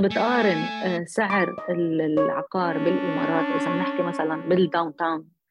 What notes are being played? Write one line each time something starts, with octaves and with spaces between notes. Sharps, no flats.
A3 G#5
D6
D#5
C#5
C#4 D4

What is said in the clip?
بتقارن سعر العقار بالإمارات إذا بنحكي مثلا بال downtown